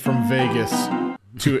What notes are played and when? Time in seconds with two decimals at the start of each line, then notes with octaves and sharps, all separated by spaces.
0.06 A#3
0.39 E3 G4 B4 G5
0.70 B1 F#3 B3 D#4 G5
0.91 C4 F4